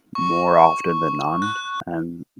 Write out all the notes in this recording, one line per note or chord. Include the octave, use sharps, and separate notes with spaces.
C#6
F#6